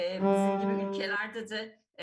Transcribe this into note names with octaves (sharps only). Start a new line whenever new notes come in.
G3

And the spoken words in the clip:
bizim gibi ülkelerde de